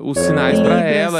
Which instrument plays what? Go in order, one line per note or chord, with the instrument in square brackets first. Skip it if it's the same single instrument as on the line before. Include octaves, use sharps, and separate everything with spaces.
[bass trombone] F2 [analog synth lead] C#5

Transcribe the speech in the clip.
os sinais Libras. ela